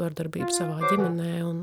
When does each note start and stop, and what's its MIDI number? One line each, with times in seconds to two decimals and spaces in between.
0.39 0.69 65
0.81 0.92 54
0.81 0.92 71
0.81 0.92 72
0.81 0.92 84
0.81 0.92 86
0.97 1.08 40
0.97 1.08 47
0.97 1.08 50
0.97 1.08 52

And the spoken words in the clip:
vardarbību savā ģimenē,